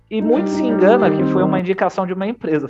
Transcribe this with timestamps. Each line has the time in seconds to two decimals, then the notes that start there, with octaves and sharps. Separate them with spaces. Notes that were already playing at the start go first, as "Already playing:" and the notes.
0.20 D#4
0.36 G3
0.52 D#4
0.69 G3
0.86 G4
1.02 D#3
1.18 C4
1.36 D#3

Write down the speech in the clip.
E muito se engana que foi uma indicação de uma empresa.